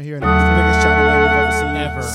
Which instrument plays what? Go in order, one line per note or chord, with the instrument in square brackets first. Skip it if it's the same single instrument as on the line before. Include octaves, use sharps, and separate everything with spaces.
[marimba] D#2 F#3 D#6 [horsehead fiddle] A3 F#5